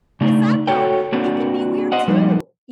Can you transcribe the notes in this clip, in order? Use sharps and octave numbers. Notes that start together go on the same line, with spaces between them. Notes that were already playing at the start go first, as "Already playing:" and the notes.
C#3 A3 D4 D#4
F#4 A4 C#5 G5
A#3 C4 D4 F#4 B4
C5 D#5 F#5
F3 G3 A#3 D#4